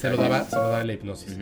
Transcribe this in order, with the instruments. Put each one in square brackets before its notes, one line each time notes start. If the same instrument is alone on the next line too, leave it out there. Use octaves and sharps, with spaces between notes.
[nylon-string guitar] G#3 C#4 E4
C#5 F5